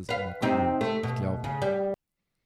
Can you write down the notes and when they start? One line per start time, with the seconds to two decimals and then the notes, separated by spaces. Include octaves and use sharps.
0.09 B4 F5
0.42 C3 C4 D#4
0.81 A3
1.03 B2
1.44 C#3
1.62 G3